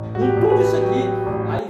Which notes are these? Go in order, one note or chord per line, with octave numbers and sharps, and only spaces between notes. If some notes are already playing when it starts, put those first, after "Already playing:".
Already playing: A1
F#4
G4
A1
B4
F#3 G5
A1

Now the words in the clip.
em tudo isso aqui, aí